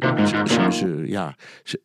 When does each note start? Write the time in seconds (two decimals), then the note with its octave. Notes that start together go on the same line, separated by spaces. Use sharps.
0.03 C3 D#3 A#3 F4
0.18 G#2
0.34 G#2
0.50 A#2 D#3 A#3 F4
0.59 F#2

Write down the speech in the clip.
ze, ze, ja, ze,